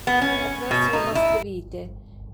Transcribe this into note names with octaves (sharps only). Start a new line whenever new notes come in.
B3
C#4
B2
D#4
E4